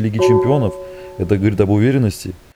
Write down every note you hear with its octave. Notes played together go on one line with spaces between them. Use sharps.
F#4 C#5 A5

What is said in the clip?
Лиги Чемпионов. Это говорит об уверенности.